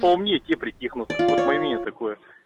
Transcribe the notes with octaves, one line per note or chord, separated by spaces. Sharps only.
D5
F4
D5
C#5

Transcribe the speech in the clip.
поумнее, те притихнут. Вот мое мнение такое.